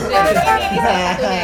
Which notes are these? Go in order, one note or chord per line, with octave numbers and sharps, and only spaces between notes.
G4 D5
D#5
F5
A4 G5
G5
A#4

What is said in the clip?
ini, ini, ini salah satunya